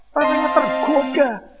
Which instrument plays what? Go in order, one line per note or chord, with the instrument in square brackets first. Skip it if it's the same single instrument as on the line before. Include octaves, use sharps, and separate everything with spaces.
[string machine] C4 F5 [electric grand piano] D#5 A5 C6